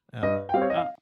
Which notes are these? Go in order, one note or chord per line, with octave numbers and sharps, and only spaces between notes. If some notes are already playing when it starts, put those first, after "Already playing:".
G2 D#5
G5
G3 C4 F5
C#5
D#5
F5